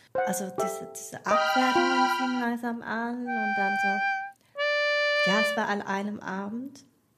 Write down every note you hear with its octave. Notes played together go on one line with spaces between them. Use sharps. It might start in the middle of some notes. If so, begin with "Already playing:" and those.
C5 F#5
G4 A4 E5
D#5 G5 B5 D6 F6
F4
G5
D5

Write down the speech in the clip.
Also diese, diese Abwertungen fingen langsam an und dann so, ja, es war an einem Abend,